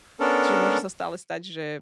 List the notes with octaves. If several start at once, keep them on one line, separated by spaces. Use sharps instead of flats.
B3 C#4 D4 A4 A#4